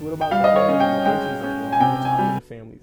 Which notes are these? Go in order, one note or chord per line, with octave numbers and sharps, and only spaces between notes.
G5
G3 F5
D#5
C#5
C#4
G5
G#3 G5
C#4
G#5
C3 G5
G#5
G3